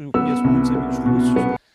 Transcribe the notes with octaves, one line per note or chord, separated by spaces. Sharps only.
B3 E6
C2
B3
B2
B3